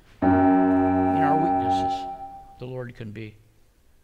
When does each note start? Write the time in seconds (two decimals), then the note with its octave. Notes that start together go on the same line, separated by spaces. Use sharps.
0.22 F#2 G5